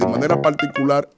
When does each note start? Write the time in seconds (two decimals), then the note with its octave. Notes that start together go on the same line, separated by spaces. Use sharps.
0.01 F#2
0.16 B1
0.30 C#2
0.44 F5
0.59 F5
0.76 C#5